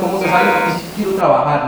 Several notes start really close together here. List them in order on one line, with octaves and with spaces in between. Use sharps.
A#4 D#4 A#3 F4 B4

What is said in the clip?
cómo se salen porque si quiero trabajar.